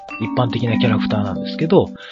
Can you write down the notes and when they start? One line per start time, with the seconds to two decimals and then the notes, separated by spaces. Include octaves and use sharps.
0.11 D4
0.22 A#3 C#4
0.67 G3 B3